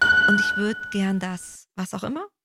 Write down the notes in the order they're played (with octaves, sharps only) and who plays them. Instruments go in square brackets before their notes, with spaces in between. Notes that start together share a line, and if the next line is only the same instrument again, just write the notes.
[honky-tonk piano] F#6